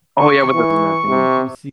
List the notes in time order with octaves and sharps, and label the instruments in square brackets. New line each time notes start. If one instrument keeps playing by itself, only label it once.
[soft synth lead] C#6
[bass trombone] E3
C3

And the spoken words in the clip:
Oh yeah, with in that thing. Let me see.